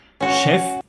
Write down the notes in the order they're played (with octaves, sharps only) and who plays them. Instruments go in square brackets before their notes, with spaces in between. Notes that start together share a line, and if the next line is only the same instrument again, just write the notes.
[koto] C#4 F#4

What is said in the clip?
Chef,